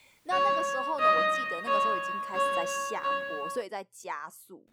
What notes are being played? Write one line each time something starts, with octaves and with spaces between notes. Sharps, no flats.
C#5
D#5
C#5
C#5
C#5